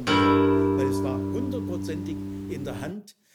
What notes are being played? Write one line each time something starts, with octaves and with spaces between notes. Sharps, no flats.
G2 E4 A#4